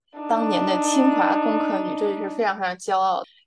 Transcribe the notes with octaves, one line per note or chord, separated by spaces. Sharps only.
D4 D#4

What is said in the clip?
当年的清华工科女，这是非常非常骄傲。